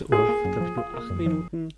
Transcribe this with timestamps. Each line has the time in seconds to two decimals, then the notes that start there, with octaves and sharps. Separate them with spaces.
0.12 F4 G#4
0.29 A#3
0.45 F#2
0.61 F3
0.77 F4
0.94 A#3
1.10 F#2
1.26 F3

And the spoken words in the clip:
Nicht, oder glaube ich nur acht Minuten.